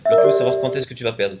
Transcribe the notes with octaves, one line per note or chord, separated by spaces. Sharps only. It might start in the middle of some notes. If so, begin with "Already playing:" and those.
E5
A#4
D5
G4